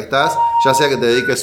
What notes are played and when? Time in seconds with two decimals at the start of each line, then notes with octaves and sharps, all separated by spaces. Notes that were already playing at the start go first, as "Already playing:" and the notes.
0.19 A#5
1.12 F#6